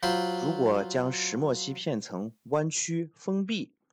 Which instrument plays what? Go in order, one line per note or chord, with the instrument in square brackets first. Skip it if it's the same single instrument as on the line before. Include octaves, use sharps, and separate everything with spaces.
[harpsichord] F#3 F4 C5 B5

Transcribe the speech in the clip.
如果将石墨烯片层弯曲封闭，